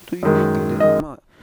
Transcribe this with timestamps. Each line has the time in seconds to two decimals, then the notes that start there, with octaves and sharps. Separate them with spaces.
0.23 F#2 D#3 G#3
0.80 D#3 G#3 D#5